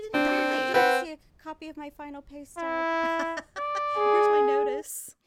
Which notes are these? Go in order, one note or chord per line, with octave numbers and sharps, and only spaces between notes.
C4 D4
C4 B4 F#5
E4
D5
G#4